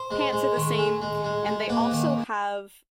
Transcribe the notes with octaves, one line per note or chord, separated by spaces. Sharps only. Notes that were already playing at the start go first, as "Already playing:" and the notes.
Already playing: C5
G#3
G#3
D#3
G#3
G#3
G#3
G#3
A#3 B4
D#3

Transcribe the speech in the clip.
Pants are the same, and they also have